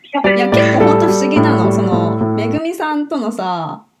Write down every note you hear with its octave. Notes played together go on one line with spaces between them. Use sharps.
G3 D5
A2 D5
G3 A4
G3
A2
G3
A2
A2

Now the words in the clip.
いや、結構本当不思議なの。その、めぐみさんとのさ、